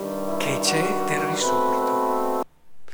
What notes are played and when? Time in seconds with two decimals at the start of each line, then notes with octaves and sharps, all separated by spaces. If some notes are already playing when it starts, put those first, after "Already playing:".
Already playing: G2 D#3 G3
0.27 E4
0.65 F#4
1.41 B2 A3 C4 B4
1.80 B4